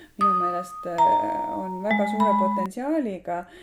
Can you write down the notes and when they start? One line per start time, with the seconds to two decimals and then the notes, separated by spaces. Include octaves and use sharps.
0.21 D#6
0.98 A#5
1.91 G#3
2.20 B5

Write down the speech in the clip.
minu meelest äh, on väga suure potentsiaaliga.